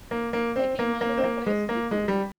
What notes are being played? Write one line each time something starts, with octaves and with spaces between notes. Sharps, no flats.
A#3
A#3
C4
A#3
A#3
C4
A#3
G#3
A#3
G#3
G3